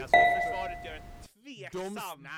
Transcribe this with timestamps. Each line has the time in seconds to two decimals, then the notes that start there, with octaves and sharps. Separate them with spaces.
0.14 F5